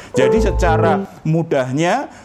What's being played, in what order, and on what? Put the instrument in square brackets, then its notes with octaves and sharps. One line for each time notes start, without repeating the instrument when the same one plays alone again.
[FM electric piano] B4
G3 A4 C5
A1
A1
A2
G3